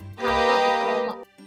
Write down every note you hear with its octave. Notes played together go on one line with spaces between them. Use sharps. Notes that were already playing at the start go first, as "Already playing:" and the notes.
A#3 G4 B4 D#5